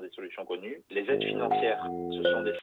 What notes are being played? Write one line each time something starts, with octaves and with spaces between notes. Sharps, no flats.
G#1
F#5
F2
C5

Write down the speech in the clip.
des solutions connues. Les aides financières, ce sont des,